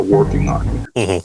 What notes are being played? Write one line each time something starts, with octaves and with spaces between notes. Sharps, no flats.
D#3
F#1
G#1
A1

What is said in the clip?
working on here.